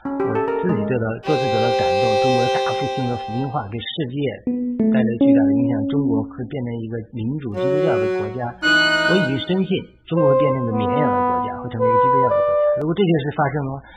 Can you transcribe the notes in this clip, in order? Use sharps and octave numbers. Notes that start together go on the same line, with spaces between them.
C#4
G4
A4
A#4
G#3
G4 C5
B3
A3
C#4
F#3
E3 D#4 F#6
C5
B3
B4
D5